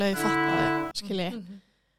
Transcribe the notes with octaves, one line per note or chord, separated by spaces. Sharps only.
D3 E4 F#6